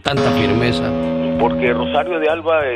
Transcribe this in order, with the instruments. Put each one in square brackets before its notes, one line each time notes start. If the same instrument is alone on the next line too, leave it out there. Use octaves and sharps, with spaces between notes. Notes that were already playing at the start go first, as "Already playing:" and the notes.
[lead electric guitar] E2 [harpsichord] C#3 [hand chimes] B3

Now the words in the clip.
tanta firmeza? Porque Rosario de Alba